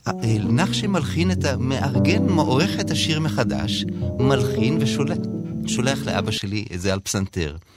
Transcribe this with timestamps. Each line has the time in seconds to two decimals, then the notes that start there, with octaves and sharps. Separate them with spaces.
0.06 F#3
0.25 B1
0.43 A#3
0.63 B2
0.82 F#3
1.00 F#2
1.20 F#2
1.37 C#3
1.57 A3
1.75 G2
1.95 G2
2.13 E3
2.32 D#3
2.51 A1
2.70 A1
2.89 G2
3.07 D#3
3.25 G#1
3.44 G#1
3.63 G2
3.82 F3
4.01 F2
4.19 G#3
4.39 C3
4.57 A3
4.77 A2
4.95 D4
5.15 F#3
5.33 E3
5.51 D2
5.70 A3
5.89 C#3
6.08 A3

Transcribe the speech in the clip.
נחשה מלחין את ה... מארגן, עורך את השיר מחדש, מלחין ושולח. שולח לאבא שלי את זה על פסנתר.